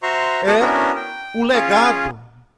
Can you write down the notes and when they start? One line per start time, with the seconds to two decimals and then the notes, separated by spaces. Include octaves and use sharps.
0.03 F#4 C5 E5 A#5 C6 C#6
0.47 B3 F#4 A4 F#5 A5
0.60 B3 C#4 D4 E4 F#4 A#4
0.96 G5
1.54 C#4 F4 G#4 C#5 F5